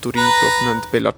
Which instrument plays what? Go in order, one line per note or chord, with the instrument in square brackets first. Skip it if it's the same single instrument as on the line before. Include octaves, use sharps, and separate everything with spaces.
[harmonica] B4 A#5